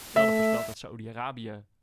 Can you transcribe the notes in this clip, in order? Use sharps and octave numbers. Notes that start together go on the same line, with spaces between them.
A3 E5